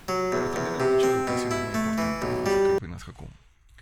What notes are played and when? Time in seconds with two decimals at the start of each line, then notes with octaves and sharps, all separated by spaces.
0.08 F#3
0.32 E2
0.56 E2
0.80 C3
1.03 C4
1.27 B2
1.51 E4
1.74 A3
1.98 E3
2.22 B1
2.46 G3